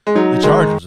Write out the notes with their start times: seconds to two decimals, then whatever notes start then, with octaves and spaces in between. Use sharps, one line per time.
0.07 G#3
0.15 F#3 D#4
0.43 D#3 G#3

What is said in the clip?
the Chargers.